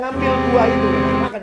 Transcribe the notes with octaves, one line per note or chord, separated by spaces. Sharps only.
E2 C3 G#3 C4